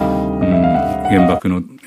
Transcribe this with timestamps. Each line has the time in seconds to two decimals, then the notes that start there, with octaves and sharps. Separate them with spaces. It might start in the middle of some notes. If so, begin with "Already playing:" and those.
Already playing: D2 C3 D#3 G3 D#5 F5
0.41 D#5
0.52 E5
0.64 F5
0.75 E5 F#5
1.05 F#5
1.18 D#5 F5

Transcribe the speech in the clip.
うん、原爆の